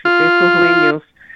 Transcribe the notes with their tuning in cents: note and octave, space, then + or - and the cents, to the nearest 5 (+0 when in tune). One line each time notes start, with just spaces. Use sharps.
F4 +0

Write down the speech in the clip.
de estos dueños